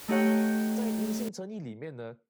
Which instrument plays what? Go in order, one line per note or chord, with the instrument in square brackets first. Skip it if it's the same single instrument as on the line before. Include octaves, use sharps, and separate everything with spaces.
[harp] A3 D#4 G4 C#5 F#5 G5